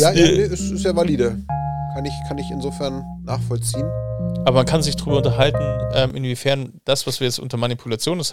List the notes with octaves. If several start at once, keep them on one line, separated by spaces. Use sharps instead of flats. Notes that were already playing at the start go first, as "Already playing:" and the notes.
Already playing: D3
D2
G3
D2
D3 F5 G#5
D2
F3
C2
A#2
C2 C5 D#5
F3
C2
A#2 A#4 D5
C2 C5 D#5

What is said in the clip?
Ja, ja, nee, ist, ist ja valide. Kann ich, kann ich insofern nachvollziehen. Aber man kann sich darüber unterhalten, ähm, inwiefern das, was wir jetzt unter Manipulation, das